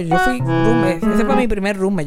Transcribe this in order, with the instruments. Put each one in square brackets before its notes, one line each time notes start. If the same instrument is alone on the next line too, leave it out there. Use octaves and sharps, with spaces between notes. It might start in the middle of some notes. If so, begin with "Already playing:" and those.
[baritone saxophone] F#4 [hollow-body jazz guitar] F#5
[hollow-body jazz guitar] C3 [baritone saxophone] E3
[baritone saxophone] G#3 [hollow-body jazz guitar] A3
[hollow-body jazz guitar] G3 A3 [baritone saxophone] G#4